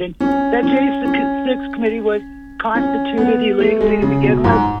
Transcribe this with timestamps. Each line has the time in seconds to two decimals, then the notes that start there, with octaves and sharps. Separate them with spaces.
0.20 C#4
0.63 C#4
1.05 C#4
2.75 C#4
3.18 B3
3.60 A3
3.81 G#3
4.02 C#3
4.23 B2
4.44 G#2